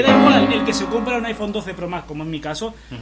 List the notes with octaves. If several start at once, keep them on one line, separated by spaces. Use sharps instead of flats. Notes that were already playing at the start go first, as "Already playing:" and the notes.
G#2 C4 C#4